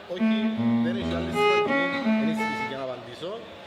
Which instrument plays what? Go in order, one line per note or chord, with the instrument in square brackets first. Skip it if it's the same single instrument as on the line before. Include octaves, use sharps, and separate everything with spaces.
[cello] A3
A#2
E2
G#4
C#4
A3
A4